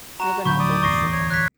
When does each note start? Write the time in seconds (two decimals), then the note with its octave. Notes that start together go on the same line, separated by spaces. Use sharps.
0.20 F#4 A#5 E7
0.45 D1 D3 F#3 B5 C#6 G6
0.59 D5 D#6
0.83 D1 G1 E2 C#6 A#6 C7
1.12 C#5
1.30 C#5 F#6 B6